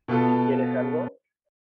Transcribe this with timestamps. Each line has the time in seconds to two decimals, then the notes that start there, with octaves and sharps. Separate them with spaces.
0.08 B2 B3 F4 A4